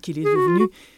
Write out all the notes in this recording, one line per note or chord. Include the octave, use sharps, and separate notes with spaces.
G#4
F#4
F4
F#4